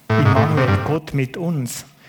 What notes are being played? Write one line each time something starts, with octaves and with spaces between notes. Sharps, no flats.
A2
G#2
A2
C3
G2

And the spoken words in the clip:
Immanuel, Gott mit uns.